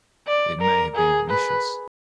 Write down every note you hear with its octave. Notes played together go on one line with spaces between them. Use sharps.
D5
A#4
G#4
B4